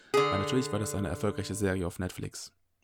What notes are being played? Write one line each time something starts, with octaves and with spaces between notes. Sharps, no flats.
D3 G#4